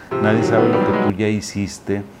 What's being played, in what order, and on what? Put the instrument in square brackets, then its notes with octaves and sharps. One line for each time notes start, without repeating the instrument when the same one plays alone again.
[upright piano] C3 [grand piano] F3
[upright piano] D#3
[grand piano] F#3
[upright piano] B3
[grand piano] G3
[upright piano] F#3
[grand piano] G#3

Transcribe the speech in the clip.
Nadie sabe lo que tú ya hiciste,